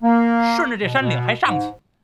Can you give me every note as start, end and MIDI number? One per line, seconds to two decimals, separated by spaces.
0.03 0.68 58
0.84 0.94 47
1.00 1.31 47
1.46 1.67 44